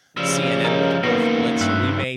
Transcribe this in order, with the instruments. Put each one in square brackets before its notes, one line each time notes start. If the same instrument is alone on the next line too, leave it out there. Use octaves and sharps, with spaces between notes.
[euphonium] C#3 [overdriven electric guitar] F3 G3 [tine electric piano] E6
[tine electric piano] C#4 A#4 D#5
[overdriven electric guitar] F#2 D#3 [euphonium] A#3 [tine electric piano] B3
[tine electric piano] G2 E5 F#6